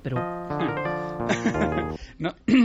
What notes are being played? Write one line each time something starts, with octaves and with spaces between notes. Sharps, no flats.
F3 D#5
D3
G#4
A#4
C5
F3 D5
A#2
D#2 F4
G#4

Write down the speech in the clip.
Pero no,